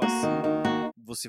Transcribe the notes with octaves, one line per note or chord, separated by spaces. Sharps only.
A#3 F#4
D#3
D#3
A#3 F#4